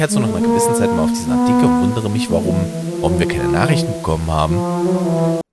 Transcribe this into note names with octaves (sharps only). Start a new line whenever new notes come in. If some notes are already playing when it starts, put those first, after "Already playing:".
G#3
A3
A#3
B3
B3
A3
E3
E3
F3
F3
F#3
F3
F3
E3
F3
F#3
F3
E3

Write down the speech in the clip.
halt so nach einer gewissen Zeit mal auf diesen Artikel und wundere mich, warum, warum wir keine Nachrichten bekommen haben.